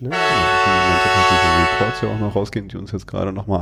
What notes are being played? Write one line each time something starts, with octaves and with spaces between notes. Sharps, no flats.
F#4 A4 C#5 E5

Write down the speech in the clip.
Ne? Genau, die im Endeffekt diese Reports ja auch noch rausgehen, die uns jetzt gerade nochmal